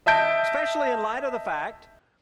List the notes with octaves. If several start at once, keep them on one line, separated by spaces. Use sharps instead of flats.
D#5 E5 A5 G6 D7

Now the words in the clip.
Especially in light of the fact